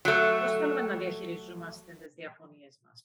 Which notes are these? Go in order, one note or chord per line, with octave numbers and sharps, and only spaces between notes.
F#3 A3